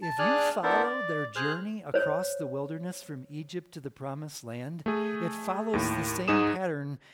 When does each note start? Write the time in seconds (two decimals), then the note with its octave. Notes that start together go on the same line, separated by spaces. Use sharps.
0.02 A5
0.19 D4 G#4 D5 G#5 F6 F#6
0.63 B3 D4 E4 A4 A#4 C5
0.84 D5
1.36 G#4 C5 F6 F#6
1.94 C5 C#5
4.86 A3 G#4
5.73 D#2 A2
6.28 G#2 D#4 G#4 D#6 E7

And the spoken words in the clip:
if you follow their journey across the wilderness from Egypt to the promised land, it follows the same pattern